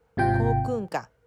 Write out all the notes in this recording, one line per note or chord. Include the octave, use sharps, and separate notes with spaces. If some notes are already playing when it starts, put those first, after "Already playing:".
G#1 C3 F4 G5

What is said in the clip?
コクンか。